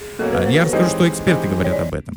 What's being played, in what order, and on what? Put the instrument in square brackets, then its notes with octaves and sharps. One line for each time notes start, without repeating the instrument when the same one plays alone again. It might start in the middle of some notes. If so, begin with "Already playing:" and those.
Already playing: [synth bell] G#4
[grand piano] B2 F#3 A#3 C#4 [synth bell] A4
[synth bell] B4
C5
C#5
[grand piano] E3 G#3 C4 D#4 G4 [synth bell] D#5
[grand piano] E3 G#3 C4 D#4 G4
[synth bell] C#5
D5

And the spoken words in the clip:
А, Я расскажу, что эксперты говорят об этом.